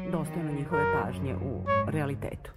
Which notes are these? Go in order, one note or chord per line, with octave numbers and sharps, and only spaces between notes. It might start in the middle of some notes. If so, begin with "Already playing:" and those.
Already playing: F#3
D#3
F#2 A#4
G#2 C#5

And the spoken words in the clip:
dostojno njihove pažnje u realitetu?